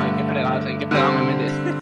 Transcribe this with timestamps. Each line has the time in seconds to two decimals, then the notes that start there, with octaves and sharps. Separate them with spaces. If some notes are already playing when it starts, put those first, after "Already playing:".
Already playing: G2 D3 A3
0.91 D3 G3 C4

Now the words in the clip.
No, ¿en no? qué fregados, en qué fregado me metes?